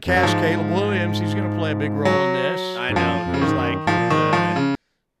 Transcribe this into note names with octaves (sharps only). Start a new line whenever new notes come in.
F2
F#2 F#3
G#2 F3
F#3
G#2
F#2 F3
F2
C#3
G#2 D#3
F#2
G#2 F3
A#2
G#2 D#3
F3
C#3